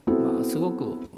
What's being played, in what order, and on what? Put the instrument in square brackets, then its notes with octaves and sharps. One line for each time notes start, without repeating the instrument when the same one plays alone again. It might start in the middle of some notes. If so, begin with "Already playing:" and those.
[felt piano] B3 C4 E4 F#4 A4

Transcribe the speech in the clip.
まあ、すごく